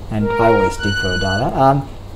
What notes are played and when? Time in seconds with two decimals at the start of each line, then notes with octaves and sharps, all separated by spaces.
0.21 A#4
0.79 F#6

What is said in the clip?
and I always dig for data, um,